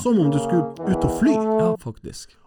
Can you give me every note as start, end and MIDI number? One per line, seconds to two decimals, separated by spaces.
0.16 0.69 49
0.16 0.69 58
0.78 1.16 40
0.78 1.16 51
0.78 1.16 52
1.26 1.73 57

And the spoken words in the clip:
som om du skulle ut og fly. Ja, faktisk.